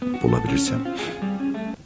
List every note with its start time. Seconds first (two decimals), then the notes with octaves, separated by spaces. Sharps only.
0.02 B3
0.14 F#4
0.28 A4
0.48 C#4
0.67 C4
0.85 F4
0.99 G#4
1.22 G3
1.40 C#4
1.54 A3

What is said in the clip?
Bulabilirsem.